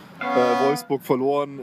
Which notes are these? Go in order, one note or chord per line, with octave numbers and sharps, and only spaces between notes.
B3 C#4 F5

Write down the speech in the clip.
äh, Wolfsburg verloren.